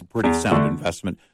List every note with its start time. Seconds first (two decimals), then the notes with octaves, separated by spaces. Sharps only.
0.24 E2
0.51 D3 A3 D4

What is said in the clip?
a pretty sound investment